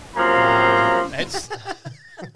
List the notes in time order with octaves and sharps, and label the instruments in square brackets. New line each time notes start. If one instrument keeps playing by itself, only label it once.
[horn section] F#2 C3 F3 A#3 A#5 C6